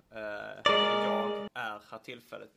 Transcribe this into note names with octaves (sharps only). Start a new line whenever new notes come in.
G#3 A#4 D5